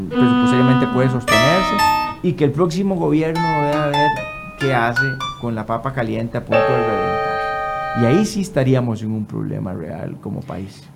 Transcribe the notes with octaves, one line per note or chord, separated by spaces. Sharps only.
B3
D#4 D5 E5
A5
A4
D#4
A5
D#5
F4
F#6
D6
A4 C#5 D#5 G5 G#5 E7